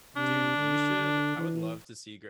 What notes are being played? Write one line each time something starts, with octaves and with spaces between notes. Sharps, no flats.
C3 D4
D3
D3
E3